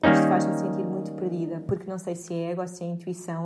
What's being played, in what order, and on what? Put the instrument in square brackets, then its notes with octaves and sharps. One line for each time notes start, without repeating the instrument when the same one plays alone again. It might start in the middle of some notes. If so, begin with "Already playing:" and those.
[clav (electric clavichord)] D#3 G3 A#3 C#4 D#4